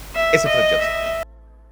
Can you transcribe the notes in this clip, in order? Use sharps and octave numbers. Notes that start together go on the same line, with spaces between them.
E5
D#5
E5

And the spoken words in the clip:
ese es Fred Johnson.